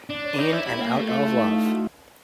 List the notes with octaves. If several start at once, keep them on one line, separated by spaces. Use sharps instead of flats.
D4 D5
C#5
D#4 D5
E4 C#5
E4 G4
A#3
A3 G4
F4
E4
D#4
F4
F#4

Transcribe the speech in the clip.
in and out of love,